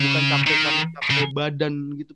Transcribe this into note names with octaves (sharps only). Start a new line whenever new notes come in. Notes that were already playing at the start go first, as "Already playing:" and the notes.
Already playing: C#3
D#3
C#3